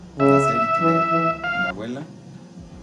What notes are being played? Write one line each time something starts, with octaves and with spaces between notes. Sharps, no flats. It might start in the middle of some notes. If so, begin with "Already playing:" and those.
C#3 E5
E3
E3
F5